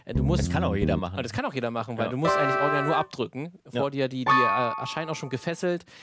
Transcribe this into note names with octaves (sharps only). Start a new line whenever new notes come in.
C#2
F2
D#2
G4 D5 E5 C6
A5 C#6 D#6 A6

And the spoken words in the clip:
Äh, du musst, das kann auch jeder machen. Das kann auch jeder machen, weil ja. du musst eigentlich original nur abdrücken. Vor ja. dir, die, die äh, erscheinen auch schon gefesselt.